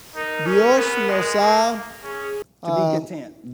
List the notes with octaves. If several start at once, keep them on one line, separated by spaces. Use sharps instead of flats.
D#4 A#4
C#4
B3
G#3
A#3
C#4 G#4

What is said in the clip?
Dios nos ha, to be ah, content.